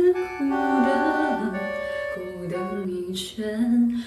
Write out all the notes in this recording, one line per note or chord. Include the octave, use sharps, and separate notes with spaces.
F#5 G#5 A5 D6
D4 F#4 G4
C#5 D5
F#4 C#5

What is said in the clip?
苦等，苦等一圈